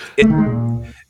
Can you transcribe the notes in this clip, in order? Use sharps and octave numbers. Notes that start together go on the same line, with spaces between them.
A3
D#3
G#3
A#2